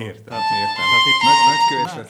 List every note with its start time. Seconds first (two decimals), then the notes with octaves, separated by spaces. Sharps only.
0.34 A5
0.78 C6
1.23 A#5